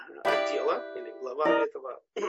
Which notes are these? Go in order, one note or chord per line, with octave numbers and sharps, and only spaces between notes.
E4 G4 G#4 B4 D5 F5 B5 D6
E4 A#4 D5 D#5 A#5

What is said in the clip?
отдела или глава этого,